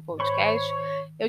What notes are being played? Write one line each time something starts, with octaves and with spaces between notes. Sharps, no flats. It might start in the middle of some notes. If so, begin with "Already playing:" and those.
C5 C#5 B5 C#6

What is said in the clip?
podcast, eu